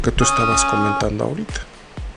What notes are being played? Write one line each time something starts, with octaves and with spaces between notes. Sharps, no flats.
C#4 D#6